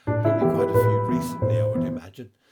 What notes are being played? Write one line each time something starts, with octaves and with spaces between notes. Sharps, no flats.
A2 D4
E4
E3 B3 G4
B4
A2 B4
E3 B3
A2 C5
E3 B3